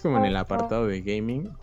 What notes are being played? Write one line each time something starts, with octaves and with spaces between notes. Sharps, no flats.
C4
A#3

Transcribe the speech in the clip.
como en el apartado de gaming,